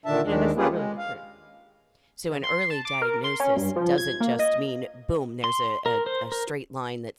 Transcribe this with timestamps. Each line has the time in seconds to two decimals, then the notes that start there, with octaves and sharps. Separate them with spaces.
0.06 A#2 D3 D#3 D4 E5 A5
0.23 D#2 D#3 G#3 D4
0.57 A#3 C#4 F4 G4 G#4 B4
0.71 G#3
0.98 F5
2.43 C6
2.70 A5
2.85 D6
3.02 A#4
3.24 C6
3.40 C#4
3.56 G2
3.76 F3
3.98 G#6
4.20 A#3
4.39 D#5
5.44 C6
5.86 A#4
6.06 C5
6.32 A#4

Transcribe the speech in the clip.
You know that's not really the truth. So, an early diagnosis doesn't just mean boom, there's a, a, a straight line that